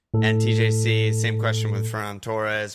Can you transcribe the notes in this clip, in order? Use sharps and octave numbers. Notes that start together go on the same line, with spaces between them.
A2 A4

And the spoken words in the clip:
And TJC, same question with Ferran Torres.